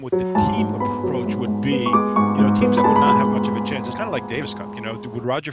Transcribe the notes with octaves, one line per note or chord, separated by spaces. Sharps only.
F#3
G#2 A5
G#2
B3 B5
F#3
G#2
G#2
B3
C#6
G#3 D6
G#2 C#6
G#2
B3
B5
G#3 A5
B5
B5